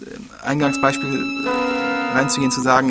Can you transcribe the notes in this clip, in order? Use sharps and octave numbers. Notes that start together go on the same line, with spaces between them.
C#4 E6
B3 A#4 B4 F5